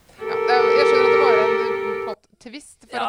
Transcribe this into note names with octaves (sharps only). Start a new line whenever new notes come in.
G4 A4 A#4